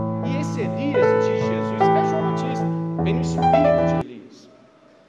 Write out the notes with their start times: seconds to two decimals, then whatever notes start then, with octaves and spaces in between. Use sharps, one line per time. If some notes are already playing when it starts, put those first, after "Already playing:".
Already playing: A2 E3
0.23 E3
0.62 A2
0.94 B4
1.01 A2 A4
1.41 A2
1.80 E3 G4
2.20 E3
2.59 E3
2.99 E2
3.38 E2 G5
3.53 E5
3.64 D5
3.78 E3